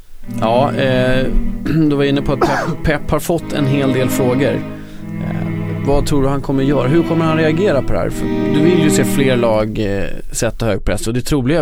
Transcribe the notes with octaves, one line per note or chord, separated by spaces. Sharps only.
A#2 G3 B3
C3 E3 G#3
G#2 D#3 G#3 C4 D#4
G#2 E3 G#3
A2 F#3 B3 E4
A#2 G3 B3 D#4 G4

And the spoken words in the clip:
Ja, eh, du var inne på att Pep, Pep har fått en hel del frågor. Eh, vad tror du han kommer göra? Hur kommer han reagera på det här? För du vill ju se fler lag eh, sätta hög press och det troliga är